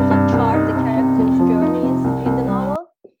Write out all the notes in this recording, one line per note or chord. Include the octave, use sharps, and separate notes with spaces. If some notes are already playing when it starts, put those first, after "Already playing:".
Already playing: G2 C3
G2
C2
D#4
C3
C3
F2
F3
D#4
C3
C2
C2
G3